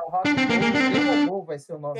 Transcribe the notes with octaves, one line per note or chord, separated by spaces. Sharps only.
D4
C4
A#3
A#3
D4
C4
C4
D4